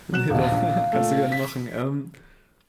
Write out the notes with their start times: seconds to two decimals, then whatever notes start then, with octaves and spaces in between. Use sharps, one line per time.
0.12 F#3 F#6 E7
0.30 D#1 B2 F5
0.51 A#1
0.92 A#2 A3
1.32 B6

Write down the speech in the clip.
du? Nee, doch, kannst du gerne machen. Ähm,